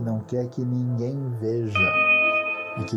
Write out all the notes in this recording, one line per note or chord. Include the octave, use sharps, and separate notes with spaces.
D#5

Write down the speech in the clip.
não quer que ninguém veja e que